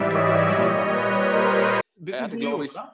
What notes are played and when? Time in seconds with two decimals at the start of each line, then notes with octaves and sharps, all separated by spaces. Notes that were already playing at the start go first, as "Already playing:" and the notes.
Already playing: G#2 E3 G3 D5 E5
0.13 C#5 D#5
0.52 A#2 G3 C#5 D#5
0.92 B4 C#5
1.31 A#4 C5